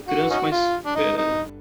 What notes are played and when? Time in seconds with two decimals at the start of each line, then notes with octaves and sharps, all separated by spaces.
0.09 F#4
0.31 C#4 D#4 F#4
0.52 F4
0.86 D4
0.95 D#4
1.18 D#4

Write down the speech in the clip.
o trânsito, mas uh,